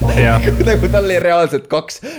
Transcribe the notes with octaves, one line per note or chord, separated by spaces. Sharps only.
B1 A#2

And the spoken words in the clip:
nagu tal oli reaalselt kaks,